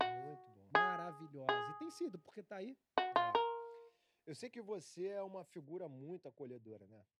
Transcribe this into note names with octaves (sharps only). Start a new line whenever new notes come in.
F#4
G#4
G#4
F#4
F4
A#4